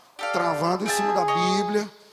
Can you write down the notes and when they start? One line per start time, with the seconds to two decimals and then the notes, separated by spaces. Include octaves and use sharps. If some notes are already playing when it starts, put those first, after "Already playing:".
0.19 G4 A4 D5 F5
0.86 C4 G#4 E5 A5
1.28 C#5 D#5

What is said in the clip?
travado em cima da Bíblia